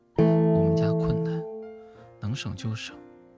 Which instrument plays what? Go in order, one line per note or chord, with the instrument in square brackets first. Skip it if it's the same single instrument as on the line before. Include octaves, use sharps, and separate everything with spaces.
[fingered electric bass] E3 [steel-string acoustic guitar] A3